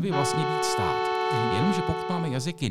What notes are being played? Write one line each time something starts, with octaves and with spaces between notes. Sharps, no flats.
F#4 A4